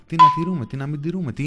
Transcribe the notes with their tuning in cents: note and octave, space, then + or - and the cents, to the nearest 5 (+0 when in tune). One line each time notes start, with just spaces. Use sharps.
B5 +25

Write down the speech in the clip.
Τι να τηρούμε, τι να μην τηρούμε τι